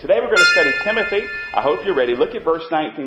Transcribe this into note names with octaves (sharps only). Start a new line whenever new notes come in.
F6 A6 C7 D#7